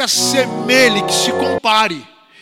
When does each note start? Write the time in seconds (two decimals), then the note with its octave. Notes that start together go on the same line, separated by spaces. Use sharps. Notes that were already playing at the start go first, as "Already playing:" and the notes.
0.13 B2 F#3 B3
0.41 D#3
0.57 F#4
0.61 G#3 G#4
0.69 D#3
0.82 F#3 F#4
0.95 F#3
1.02 F3 F4
1.23 F#2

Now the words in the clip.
assemelhe, que se compare.